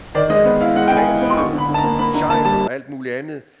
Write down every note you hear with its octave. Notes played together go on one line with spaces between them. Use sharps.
D#3 D5
G#3 D#5
B3
E4 F5
G#3 F#5
B3 G5
G#5
E4
B3
C6
D3 C#6
D3
B5
D3
A5
A#5
A#3
A#3 B5
D3 A#5
A#3 A5
G3 A5